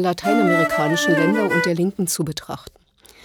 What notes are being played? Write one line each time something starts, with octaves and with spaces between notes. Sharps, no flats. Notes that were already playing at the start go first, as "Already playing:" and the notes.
D4 F5
E5
D4 E5
D#5
D5
C5
B4
A#4
B4